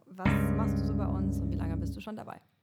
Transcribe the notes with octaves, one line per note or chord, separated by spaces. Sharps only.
C#2 G2